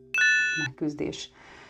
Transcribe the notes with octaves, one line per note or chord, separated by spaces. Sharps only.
F#6 A6 E7